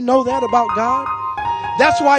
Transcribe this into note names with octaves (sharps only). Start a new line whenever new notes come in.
C6
A#5
C6
D#6
C6
D#6
G#5
A#5
G#5
F5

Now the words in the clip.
know that about God? That's why